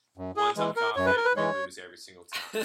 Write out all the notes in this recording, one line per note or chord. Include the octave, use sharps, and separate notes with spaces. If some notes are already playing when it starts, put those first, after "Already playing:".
F#2
G#4
E3 G#3
A#4
F#2 C#5
B4
A#4
B4
E3 G#3 C#5